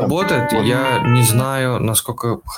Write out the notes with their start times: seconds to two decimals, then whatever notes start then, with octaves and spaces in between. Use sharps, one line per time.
0.21 D4
0.59 C#3
0.85 A#4
1.05 A4
1.29 G#3